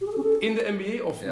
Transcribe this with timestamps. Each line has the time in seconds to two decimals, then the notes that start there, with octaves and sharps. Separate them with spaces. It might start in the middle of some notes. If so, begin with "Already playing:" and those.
0.01 G4
0.07 G#4
0.12 A4
0.18 C#4
0.23 A4